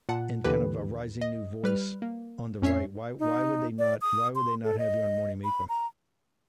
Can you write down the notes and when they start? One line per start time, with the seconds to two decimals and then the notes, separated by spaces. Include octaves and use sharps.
0.09 A#2 F#5 A5
0.44 D#2 D3 E3 G4 B4
1.21 D#5
1.64 G3 B4 F6
2.02 A#3
2.62 F2 C#4 C#5 E5 C7
3.19 D#4
3.79 D5
4.01 D#6
4.35 C6
4.64 A4
4.79 D#5
5.44 B5
5.69 A#5